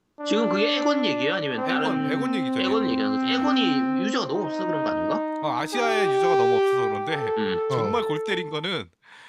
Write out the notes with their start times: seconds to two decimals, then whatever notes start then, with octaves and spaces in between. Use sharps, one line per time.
0.20 D4
1.58 C4
4.35 D#4
5.73 G4
7.11 A4